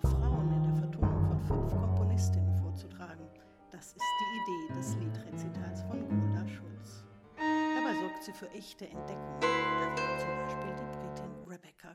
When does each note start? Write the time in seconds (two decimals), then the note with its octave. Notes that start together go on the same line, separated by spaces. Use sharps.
0.03 C2
0.32 D#3 F3
1.02 G1 F#2 D#3 G#3
1.49 D1 F#3
1.72 F#2
4.00 B5
4.69 C3
4.87 A2
5.32 E3
5.54 F#2
5.93 C#4
6.10 G#2
7.39 D#4 A#5
8.93 D2
9.42 E4 B4 C6
9.97 C5